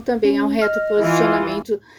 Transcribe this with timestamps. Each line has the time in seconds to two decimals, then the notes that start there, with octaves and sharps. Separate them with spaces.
0.24 C#4
0.62 D#5 F6
1.01 E3 F4